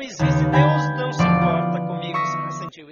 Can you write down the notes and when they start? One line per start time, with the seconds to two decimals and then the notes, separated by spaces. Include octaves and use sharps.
0.19 D#2 C#3 B3 D#4
0.52 D3 G4 G5 G#5 B5 G6
1.19 E1 F3 D5 C6 D6 A6
1.41 B3 F4
2.14 E5 C#6 D#6 A#6 B6